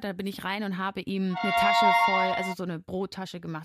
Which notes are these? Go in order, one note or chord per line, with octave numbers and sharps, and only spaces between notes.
F5 A#5 C#6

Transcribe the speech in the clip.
Da bin ich rein und habe ihm eine Tasche voll, also so eine Brottasche gemacht